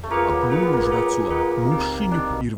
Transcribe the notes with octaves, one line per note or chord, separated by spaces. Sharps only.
A3
A#3 F4 G#4 B4
A#3
B3
A#3 F4 G#4 B4
B3
A#3
B3
A#3 F4 G#4 B4
B3 F4 G#4 B4
A#3
A#3
A#3
C4 D#4 G4
C4 D4 D#4 G4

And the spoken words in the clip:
ap mūžveco mušiņu ir